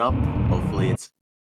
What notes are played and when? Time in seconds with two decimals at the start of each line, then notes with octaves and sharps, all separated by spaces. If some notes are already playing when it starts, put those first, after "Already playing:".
0.09 D#2 G#2 B2 C#4
0.22 D#2 D3
0.35 D#1 G2 A#2
0.48 D#1 B1 F#2 C#3
0.63 D#3
0.77 A2 C3 F3